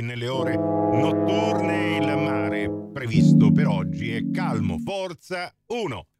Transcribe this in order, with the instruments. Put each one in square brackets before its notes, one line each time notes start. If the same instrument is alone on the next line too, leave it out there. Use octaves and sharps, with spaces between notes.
[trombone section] G#2 E3
[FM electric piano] D#3 F#3 A#3 C#4